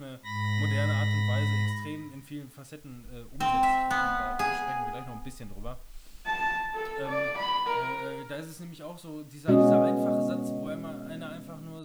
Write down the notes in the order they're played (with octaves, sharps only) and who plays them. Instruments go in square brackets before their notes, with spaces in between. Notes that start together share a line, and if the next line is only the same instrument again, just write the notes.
[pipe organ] G#2 B5 A#6
[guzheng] C4
E5
B3
G#4
[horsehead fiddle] A5
A4
D5
B5
A#4
[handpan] B2 G#3 B3 C#4 F#4 D#5